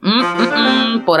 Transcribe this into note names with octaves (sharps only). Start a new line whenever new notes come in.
F3
F3
D3 D4
C3 C4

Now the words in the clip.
mm, mm, mm, por